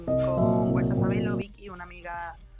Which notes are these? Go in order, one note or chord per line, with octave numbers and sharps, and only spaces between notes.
C2 D#5
A#2 F#3 E5
C2
A#2 F#3